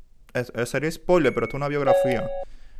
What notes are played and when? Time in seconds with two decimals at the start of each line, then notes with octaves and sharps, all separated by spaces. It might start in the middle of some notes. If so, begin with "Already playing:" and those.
1.24 C#7
1.86 C#5 F#5 G5